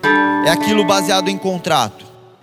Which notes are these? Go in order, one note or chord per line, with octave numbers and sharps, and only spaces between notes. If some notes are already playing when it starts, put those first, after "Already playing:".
G3 D4 A4
A3